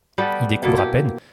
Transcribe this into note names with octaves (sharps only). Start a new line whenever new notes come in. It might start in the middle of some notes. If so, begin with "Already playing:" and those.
G3 B3 G4 A4
B2 A#3 E4 A4
G4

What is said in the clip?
Ils découvrent à peine.